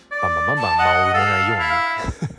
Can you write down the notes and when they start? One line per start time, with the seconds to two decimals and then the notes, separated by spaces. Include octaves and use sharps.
0.11 D5
0.57 A5
0.79 D#5 F#5
1.14 A4 F5
1.59 E4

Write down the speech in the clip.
バンバンバンバン間を埋めないように。